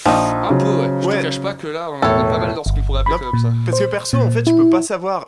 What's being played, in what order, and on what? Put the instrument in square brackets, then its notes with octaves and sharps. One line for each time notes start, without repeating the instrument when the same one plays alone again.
[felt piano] A#1 [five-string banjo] F3 D#4
[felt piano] C#3 F#3
[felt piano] E1 A2 [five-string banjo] A4 C#5
[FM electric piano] G1
B5
A#2
C5
A#2
E4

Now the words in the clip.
Un peu, ouais. Je Ouais. te cache pas que là, on est pas mal dans ce qu'on pourrait appeler Non, comme ça. Parce que perso, en fait, je peux pas savoir.